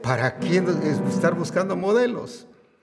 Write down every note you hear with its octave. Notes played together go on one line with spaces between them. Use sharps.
B2 D#3 F#3 G3 A3 B3